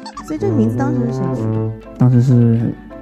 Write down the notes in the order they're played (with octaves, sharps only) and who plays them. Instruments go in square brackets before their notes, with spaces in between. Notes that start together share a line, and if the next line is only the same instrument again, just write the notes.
[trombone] A2
B2
C3
A2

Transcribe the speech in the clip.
所以这个名字当时是谁取的？当时是